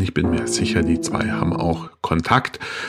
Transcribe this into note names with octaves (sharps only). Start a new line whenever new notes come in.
A#1 F4
A#1
A2
E3
E3
A2
E3
E3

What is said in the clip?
Ich bin mir sicher, die zwei haben auch Kontakt.